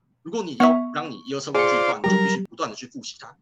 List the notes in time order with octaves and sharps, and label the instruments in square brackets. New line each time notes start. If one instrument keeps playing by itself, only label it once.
[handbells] B3 E5 [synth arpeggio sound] C#6
[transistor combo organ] F4 C5 D5 [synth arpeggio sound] G#4 C#7
[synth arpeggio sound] F#3 G3 G4 [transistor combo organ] A#4